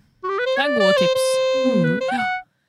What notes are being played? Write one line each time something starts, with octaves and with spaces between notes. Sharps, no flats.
F#4
G4
B4
C5
C#5
D5
D5
C5
C5
B4
C5
G5
F#5